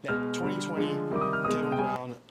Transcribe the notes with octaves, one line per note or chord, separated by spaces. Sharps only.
B2 G#3 F6
D3 G3
D3 F3 G#3
C3 D#3 G3 D6
D#6
F6
B2 G#3 D#6
G5
G3 G#5